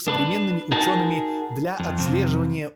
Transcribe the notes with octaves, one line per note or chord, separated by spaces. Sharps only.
D4 B4
D#4 F#4 G#4 A#4 A5
F2
F2 C3